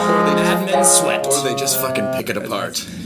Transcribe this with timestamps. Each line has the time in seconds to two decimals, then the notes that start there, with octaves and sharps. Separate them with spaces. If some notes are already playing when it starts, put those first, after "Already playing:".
Already playing: F3 G#3
0.72 F3 G#3 C#5 F5 G#5
1.21 C#3
1.69 C3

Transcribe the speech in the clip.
Or they Mad just- Men swept. or they just fucking pick it apart.